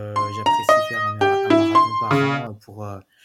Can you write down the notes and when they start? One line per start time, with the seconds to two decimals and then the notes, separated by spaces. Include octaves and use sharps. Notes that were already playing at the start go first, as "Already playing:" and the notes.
0.16 C6
0.46 A#5
0.69 D#5
1.21 G4
1.50 E4
1.75 C6
2.11 C#3